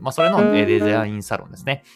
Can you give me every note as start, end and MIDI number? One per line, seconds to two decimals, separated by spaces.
0.20 0.30 76
0.37 0.64 56
0.37 0.48 58
0.50 0.62 62
0.65 0.78 65
0.80 0.97 56
0.80 1.02 63